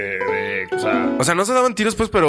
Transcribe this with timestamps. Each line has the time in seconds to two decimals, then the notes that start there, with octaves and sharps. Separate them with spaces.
0.21 B4
0.28 A4
0.72 F#4
0.83 E4
0.93 B3
1.03 C#4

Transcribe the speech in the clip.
de o sea... O sea, no se daban tiros, pues, pero...